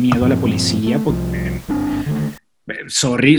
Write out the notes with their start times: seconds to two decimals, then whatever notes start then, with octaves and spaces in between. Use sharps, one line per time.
0.22 G2 A#2 F3 C4
0.86 A3
1.09 C2 F3
1.68 G1 G#2 C4 D4
2.06 D3 D#3 A3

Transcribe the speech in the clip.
miedo a la policía porque, bueno, sorry,